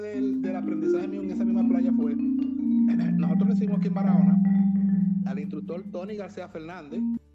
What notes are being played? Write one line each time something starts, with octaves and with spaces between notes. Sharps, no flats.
C4
G#3
D#4
F4
D4
G#3
A#3
A#3
C4
A#3
D4
D4
C4
D4
A#3
A#3
G#3
F3
F3
G3
G3
F3
G3
F3
G3
G3
G#3
G3
F3
G3
G#3
A#3